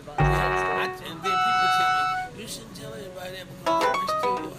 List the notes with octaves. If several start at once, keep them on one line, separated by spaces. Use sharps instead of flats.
A1 F#2 D3 F#4 G5
F#5 E6
C#4 E4
C3 A3 C4 B4
C#6
D#5
B3
D#3